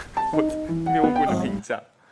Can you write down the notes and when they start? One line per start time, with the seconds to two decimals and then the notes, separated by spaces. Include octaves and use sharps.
0.17 A5
0.33 D#4
0.49 D#4
0.69 E3
0.86 F#5
1.03 B3
1.16 G5
1.29 G#1
1.46 G2